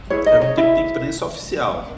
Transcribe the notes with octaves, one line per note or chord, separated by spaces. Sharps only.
E4 G#4 B4 C#5
D#4 D#5
C#5
E4 E5